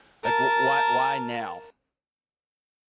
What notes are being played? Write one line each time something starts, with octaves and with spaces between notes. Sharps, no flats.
A#4 A5